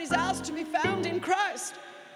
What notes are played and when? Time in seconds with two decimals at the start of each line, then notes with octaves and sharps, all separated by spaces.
0.10 F#1 C4 F6
0.50 D#4
0.84 A2 G3 A3 F#4 C#7 F#7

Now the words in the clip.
is ours to be found in Christ.